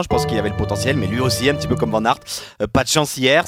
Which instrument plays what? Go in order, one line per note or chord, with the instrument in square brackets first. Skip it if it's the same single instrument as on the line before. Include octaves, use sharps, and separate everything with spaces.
[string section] G#1 D5 [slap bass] E2 F#3 [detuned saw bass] D#3 [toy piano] A4 F#5 B5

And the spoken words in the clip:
Je pense qu'il avait le potentiel, mais lui aussi, un petit peu comme Van pas de chance hier.